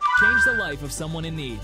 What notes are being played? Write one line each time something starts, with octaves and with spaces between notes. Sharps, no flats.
D6
B5
F#6
G6